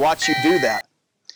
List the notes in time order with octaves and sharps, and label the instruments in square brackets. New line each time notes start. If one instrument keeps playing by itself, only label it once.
[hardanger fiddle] G5 [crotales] A#6 B6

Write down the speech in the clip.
watch you do that.